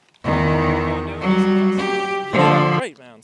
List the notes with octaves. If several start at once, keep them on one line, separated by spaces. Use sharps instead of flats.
E2 D#3
F#3 G3
G4
D3 F3